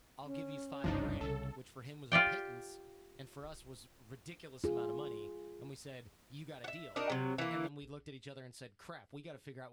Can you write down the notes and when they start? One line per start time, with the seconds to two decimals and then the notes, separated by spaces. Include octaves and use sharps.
0.25 C#4
0.84 F#1 C2 G2 F3 D4 D#4
1.21 C2 C#3 A4
2.12 F4 G4 D5 G5
4.64 F4 G#4
6.64 E5 F#5
6.96 D4 D#4 F#4 A#4
7.10 C3 F#3
7.38 E3 A#3